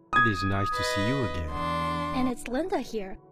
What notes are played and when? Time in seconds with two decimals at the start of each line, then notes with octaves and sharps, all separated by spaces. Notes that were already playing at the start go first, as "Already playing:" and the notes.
0.13 D#6 G#6
0.74 B4 D#5
1.52 E2 D4 C6